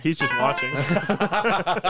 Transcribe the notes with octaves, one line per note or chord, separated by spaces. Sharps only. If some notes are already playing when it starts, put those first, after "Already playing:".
C#5
B4
A3
F4
C5